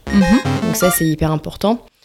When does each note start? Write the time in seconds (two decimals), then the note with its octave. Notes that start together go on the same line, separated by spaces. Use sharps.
0.07 C#2 A#6
0.21 C5 G#5 A#6
0.45 G2 C#3 C4
0.62 A3
0.81 F5 D6 F6
0.93 A#6